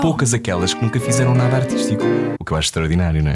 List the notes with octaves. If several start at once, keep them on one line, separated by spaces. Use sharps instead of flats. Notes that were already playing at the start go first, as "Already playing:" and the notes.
A#3
D#4 G4
C3 E3 G#4 C#5
D#3 F#3 C4 G4 D5
F3 A#3 D4 B4
A#2 D3 D#4 F4 G4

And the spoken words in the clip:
poucas aquelas que nunca fizeram nada artístico. O que eu acho extraordinário, não é?